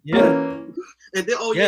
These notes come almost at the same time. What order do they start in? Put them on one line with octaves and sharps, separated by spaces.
A#3 C#4 E3